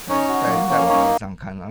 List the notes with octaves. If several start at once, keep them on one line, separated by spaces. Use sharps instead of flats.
C#4 D#4 C#5
F#4
A#3
A#3 C#4 C#5
C#4 D#4 C#5